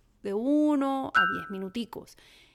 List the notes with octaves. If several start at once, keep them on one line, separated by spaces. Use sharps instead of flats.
E6 F#6 G6 F7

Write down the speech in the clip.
de 1 a 10 minuticos.